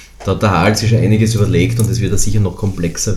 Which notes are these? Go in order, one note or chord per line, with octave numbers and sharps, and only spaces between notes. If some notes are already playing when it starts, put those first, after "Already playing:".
A#2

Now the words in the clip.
da hat der Harald sich schon einiges überlegt und es wird ja sicher noch komplexer